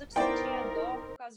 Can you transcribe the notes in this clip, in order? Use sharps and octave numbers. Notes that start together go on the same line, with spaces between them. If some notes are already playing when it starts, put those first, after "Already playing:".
B3 D#4 E4 A#4 C5 D5 G5